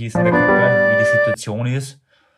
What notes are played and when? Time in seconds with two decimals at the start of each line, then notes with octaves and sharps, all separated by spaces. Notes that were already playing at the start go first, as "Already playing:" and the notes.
0.15 F3 D5
0.24 C5
0.32 B3 D4 D5
0.48 G3 B3